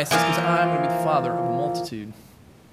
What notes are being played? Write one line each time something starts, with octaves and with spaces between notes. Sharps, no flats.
E3 F3 A#3 F4